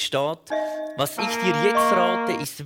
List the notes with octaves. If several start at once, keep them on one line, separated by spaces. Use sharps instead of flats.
D#4 D#5 E5
A#3 A#4 A5
D#5 C#6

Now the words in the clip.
steht, was ich dir jetzt rate, ist